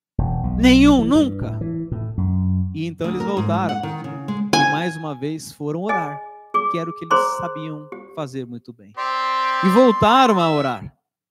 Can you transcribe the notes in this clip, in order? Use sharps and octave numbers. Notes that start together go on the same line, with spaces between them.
E1
B1
E3
G2
A2
E3
A2
F#2
D2
A#4
G#2
G#2
F#5
D#3
C#3
G#3
G#5
G#4 D#5 G#5
G#4 D6
G#4 A#4 C5 A#5 C6 D6
G4
C4 G4 D5 C6
E5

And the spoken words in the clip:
Nenhum, nunca. E então eles voltaram e mais uma vez foram orar, que era o que eles sabiam fazer muito bem. E voltaram a orar.